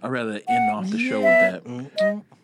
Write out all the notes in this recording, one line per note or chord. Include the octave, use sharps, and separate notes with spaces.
F#5
E5
D#5